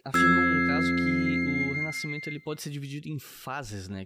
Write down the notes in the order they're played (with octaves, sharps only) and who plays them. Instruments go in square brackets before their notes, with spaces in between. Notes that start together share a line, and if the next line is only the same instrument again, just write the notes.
[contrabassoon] F2 [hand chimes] E6 G#6 [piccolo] C7